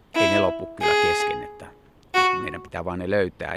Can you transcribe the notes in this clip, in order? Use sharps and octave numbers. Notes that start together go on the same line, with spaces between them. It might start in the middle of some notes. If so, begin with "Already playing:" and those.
E4
G#4
F#4